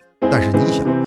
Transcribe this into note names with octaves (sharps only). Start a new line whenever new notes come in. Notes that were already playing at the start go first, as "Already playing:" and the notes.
G#3 C4 E4 G#4 C5
C#3 E3 G#3 C4
C3 E3 C4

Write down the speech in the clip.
但是你想，